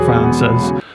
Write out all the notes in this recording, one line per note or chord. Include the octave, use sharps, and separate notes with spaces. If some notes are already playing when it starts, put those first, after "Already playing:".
Already playing: E2 B2 F#3 G#4 C#5
B3
G#3
B3
C#3 F#3 F#4